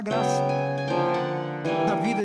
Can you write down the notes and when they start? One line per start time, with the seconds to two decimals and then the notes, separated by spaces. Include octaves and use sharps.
0.10 C#3 F#3 B3 G5
0.49 G#5
0.78 G#5
0.87 D3 F3 A#3 G5
1.14 F#5
1.65 E3 G3 A#3 G#5
2.04 G5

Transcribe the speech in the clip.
graça, da vida